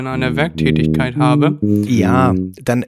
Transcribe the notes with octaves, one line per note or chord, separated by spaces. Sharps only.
D#2
D#2
D3
G#2
F#2